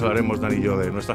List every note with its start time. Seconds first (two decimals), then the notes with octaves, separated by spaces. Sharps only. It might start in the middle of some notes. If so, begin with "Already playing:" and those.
Already playing: G2 F4
0.16 C4
0.47 C3